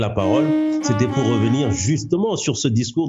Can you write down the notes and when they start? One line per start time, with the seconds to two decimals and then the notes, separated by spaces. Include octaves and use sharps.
0.20 D#4
0.82 D4
1.12 C#4